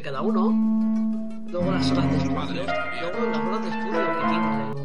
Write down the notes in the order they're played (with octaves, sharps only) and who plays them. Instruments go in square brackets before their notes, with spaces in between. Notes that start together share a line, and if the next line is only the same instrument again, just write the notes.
[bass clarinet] A3
[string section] F2 C#3
[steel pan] D#5 F5
[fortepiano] A3 A#3
[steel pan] A5
E4 B4 E5
[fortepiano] A2 [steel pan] F5 C6